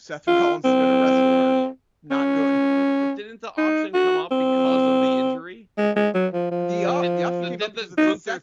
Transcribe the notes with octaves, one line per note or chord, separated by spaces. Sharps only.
F4
C4
C#4
D#4
F#4
C4
G#3
G#3
F#3
F3
F3
D#4